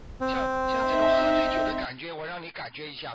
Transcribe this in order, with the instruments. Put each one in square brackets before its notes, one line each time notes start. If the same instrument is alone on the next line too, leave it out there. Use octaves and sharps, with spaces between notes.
[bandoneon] C4
[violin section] D#4 E5